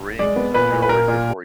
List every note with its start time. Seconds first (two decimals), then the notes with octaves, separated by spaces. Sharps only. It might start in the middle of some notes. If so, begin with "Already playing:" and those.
0.19 G#3 D5
0.36 B3
0.54 A#2 B4
0.72 A#2
0.82 B4
0.89 A#2 A#4
1.08 A#2